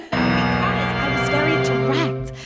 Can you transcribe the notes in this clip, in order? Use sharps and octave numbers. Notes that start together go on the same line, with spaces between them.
B1 E2 A#3
C3